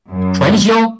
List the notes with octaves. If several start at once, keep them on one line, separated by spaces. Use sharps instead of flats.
F#2